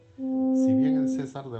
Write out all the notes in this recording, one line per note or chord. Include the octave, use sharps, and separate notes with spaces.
C4